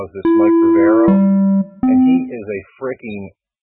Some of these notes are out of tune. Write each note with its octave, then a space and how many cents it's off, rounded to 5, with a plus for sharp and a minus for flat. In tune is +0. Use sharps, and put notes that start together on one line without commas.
E4 +20
G3 -5
C4 -25